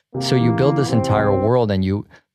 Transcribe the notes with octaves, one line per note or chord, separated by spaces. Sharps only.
C3 A#3
E3
E3
C3 C4
C2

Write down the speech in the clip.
so you build this entire world and you